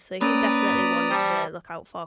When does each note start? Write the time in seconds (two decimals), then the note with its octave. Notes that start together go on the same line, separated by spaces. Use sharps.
0.21 A#3 C#4 B4 C#5 D5 A#5 D#6
1.11 G3 C5 A5